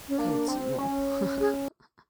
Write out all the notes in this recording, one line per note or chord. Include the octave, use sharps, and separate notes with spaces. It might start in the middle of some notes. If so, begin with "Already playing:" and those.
C#4
A#3 D4
C4
C#4
G#4